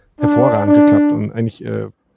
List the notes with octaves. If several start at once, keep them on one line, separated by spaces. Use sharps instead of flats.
D4
D4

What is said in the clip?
hervorragend geklappt und eigentlich äh,